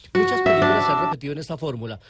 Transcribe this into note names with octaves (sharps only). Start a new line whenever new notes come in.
F#4
E5
D4